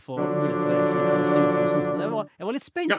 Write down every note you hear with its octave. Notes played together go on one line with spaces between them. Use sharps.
D3 F3 F#3 D4 D5